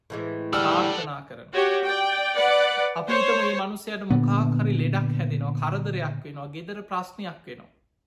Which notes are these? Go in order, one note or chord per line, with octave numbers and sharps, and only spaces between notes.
A2 E3 G#3
G3 A4 F#5 E6 F6
F#4 G4 C#5
D5 G5
B4 D5 F#5
C5 C#5
A#2 D3 B3